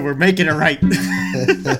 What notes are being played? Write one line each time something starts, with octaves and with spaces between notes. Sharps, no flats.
F#3 G3 C4 C#4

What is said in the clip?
We're making it right.